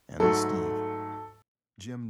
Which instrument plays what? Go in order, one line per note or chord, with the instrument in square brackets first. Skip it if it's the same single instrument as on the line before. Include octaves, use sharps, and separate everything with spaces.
[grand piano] G#2 F#3 A3 A4